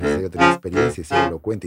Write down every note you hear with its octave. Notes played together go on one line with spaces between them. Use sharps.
D2
C#3 F3 C#4
D2
C#3 F3 C#4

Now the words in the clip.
necesario tener experiencia y ser elocuente